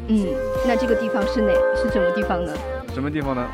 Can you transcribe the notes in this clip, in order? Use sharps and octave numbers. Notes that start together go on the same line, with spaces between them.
G#4 C5